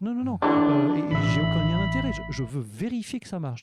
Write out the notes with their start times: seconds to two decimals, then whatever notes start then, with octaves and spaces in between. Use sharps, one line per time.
0.42 D3 E3 D4
1.12 A1 E5 B5